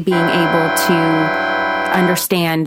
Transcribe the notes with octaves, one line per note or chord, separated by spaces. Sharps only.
G2 F#3 E4 B4 G5 C6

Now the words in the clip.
being able to understand